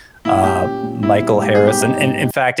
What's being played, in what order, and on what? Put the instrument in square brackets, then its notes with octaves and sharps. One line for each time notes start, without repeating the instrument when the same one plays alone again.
[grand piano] A#2 [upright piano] E4
[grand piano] A#2 [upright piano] G4
[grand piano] C#4
A#2
[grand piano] B3 [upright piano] E4
[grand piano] G3
[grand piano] G#2 [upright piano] G4
[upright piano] G#4
[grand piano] B3
[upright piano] G4
[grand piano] D#4
G#2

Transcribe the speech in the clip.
Uh, Michael Harris, and, and in fact,